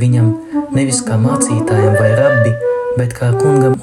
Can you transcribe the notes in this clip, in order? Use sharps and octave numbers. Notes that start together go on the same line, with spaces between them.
D4
E4
D4
C#4
C#4
B3
A3
B3
C#4
B3
D4
E4
F#4
G4
C#5
D5
C#5
D5
C#5
D5
B4
G4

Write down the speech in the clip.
viņam, nevis kā mācītājam vai rabbi, bet kā kungam